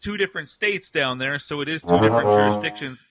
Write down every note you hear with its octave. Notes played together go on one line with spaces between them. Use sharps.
F2
A2
A#2
G#2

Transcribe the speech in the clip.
two different states down there, so it is two different jurisdictions.